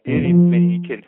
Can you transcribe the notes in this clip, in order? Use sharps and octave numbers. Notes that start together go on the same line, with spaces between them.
B2
E2
F3